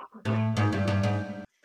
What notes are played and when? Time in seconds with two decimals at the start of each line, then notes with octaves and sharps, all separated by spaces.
0.25 A2
0.57 G#2
0.73 G2
0.88 G2
1.03 G#2